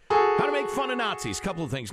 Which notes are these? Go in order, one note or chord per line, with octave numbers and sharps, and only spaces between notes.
F#4 G#4 A4